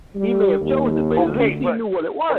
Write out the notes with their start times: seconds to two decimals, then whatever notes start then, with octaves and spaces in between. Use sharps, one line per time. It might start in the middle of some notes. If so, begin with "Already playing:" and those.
0.15 G3
0.61 D#2
1.23 D2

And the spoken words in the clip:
He may have chose it, but at least he but- knew what it was.